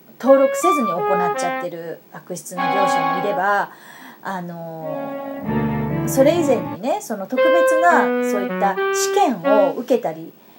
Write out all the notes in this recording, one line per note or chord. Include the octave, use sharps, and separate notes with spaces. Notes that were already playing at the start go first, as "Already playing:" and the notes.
C#5
D6
G#4
C4
C4 C#4 B4 C#5 F#5 G#5 C#6
C#4
D2 B2 A#3 A4
D3 E3 G#3 E4
A#2 C#4 D4
C5
B3
F#3
G4
C#4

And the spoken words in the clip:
登録せずに行っちゃってる悪質な業者もいればあのそれ以前にねその特別なそういった試験を受けたり